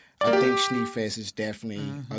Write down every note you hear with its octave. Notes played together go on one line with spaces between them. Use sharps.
D5
A#3
G4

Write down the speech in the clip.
I think Sneak Fest is definitely a mm-hmm.